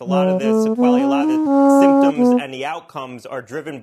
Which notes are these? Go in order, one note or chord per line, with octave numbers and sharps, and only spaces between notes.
F#3
A3
B3
C#4
D#4
C#4
B3